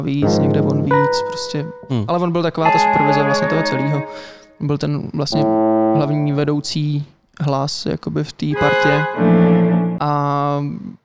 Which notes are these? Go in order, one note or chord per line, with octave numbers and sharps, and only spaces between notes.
G#2 D#3 F3
B4 A#5
G#3 G#4 C#5 A5
D#4
A2
G#4 C5 G#5 B5 D#6 F#6
A#2 E3 F3 A3 C#4 D4